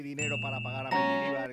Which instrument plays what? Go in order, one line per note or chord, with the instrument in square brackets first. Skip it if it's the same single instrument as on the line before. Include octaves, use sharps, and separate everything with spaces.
[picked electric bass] F1 A#2 G#3 [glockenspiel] E7 F7
[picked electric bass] F#3 G#3 [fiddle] C#4 [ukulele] F#5 A#5 [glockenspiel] A#6